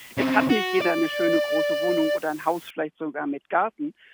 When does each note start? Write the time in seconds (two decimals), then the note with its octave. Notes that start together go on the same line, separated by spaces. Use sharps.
0.17 C#3 C4
0.49 F#4
0.81 D5